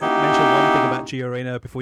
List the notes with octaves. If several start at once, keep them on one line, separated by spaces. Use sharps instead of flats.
A#3 C#4 D#4 E4 F#4 G4